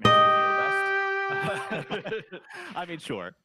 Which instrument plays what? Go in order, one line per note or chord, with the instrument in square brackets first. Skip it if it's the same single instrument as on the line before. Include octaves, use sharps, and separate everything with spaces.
[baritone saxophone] G4 [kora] D#5